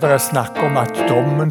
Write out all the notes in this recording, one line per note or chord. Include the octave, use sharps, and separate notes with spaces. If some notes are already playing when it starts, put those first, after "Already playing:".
A#3 C4
A3 A#3 D#4 G5
E3 F3 G3 A#3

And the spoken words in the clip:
det er snakk om at dommen